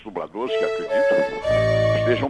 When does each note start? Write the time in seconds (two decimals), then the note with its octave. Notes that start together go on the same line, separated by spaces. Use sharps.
0.47 A4 E5
0.89 A4 C#5
1.43 A1 D5 D#5 C#6